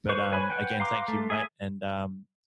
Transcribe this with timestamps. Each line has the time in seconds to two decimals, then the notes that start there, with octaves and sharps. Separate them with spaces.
0.09 B4 C5 C#6
0.32 B4 C#5 G#5 B5
0.50 B4 F#5 G5
0.80 F5 A#5 C6 D6
1.08 A3
1.30 G#4 E5 G#5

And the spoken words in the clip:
But um, again, thank you, mate, and um,